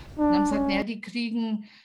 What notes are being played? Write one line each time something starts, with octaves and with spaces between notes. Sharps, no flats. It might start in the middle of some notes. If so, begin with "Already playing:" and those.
D4
C#4